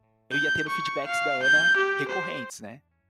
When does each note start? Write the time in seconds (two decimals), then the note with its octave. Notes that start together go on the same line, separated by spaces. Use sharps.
0.31 G6
0.68 C#6
1.06 F5
1.42 G6
1.76 G4
2.08 C5